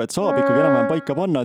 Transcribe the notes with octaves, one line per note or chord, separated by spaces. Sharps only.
C#4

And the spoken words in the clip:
et saab ikkagi enam-vähem paika panna,